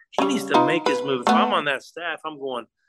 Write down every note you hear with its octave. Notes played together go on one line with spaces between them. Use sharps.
C#3 G3
D#4 F4 B4
B4
A3 B3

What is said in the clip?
He needs to make his move. If I'm on that staff, I'm going,